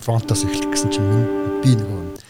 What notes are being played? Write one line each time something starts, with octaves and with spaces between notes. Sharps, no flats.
D4 G4